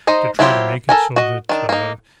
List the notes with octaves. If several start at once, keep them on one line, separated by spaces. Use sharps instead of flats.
D#4 C5 D#5
F#3 E4 F4 G4 C5
A4 A#4 G#5
F#4 D#5
D#3 D4
A#3 D#4